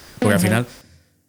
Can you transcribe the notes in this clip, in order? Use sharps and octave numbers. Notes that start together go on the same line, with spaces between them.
B3
A3
F3
F#3